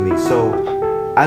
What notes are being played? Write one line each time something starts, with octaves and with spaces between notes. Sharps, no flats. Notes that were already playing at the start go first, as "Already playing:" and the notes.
Already playing: F#4
E4
F#4
F#4
G4
G4
A4